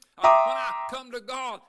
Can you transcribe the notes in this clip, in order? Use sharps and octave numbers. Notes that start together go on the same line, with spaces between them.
E5 G5 A#5 C6 D6 D#6